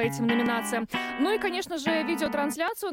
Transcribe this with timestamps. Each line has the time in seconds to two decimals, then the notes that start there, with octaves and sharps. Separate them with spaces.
0.03 C#3
0.29 G#3 D4 E4 F#4 G4
0.94 B3 E4 F#4 G4 D#5 F#5
1.87 G#3 A#3 B3 A4